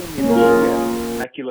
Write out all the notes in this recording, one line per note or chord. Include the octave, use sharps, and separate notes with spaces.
C#4
A#3
A#4
F4
G#4